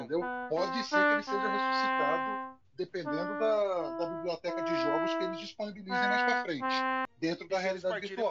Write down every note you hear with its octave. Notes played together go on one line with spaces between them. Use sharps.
B3
C4
D4
C4
D4
E4
E4
B3
C4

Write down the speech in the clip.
Entendeu? Pode ser que ele seja ressuscitado dependendo da, da biblioteca de jogos que eles disponibilizem mais para frente dentro da realidade virtual.